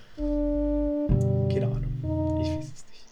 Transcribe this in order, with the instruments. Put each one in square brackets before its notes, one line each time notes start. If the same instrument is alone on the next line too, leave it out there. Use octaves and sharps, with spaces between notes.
[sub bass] F1 [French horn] D4
[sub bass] G1
[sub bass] F#2 [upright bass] B2 D3 [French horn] G3
[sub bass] D#1
[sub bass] F2 [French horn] D#4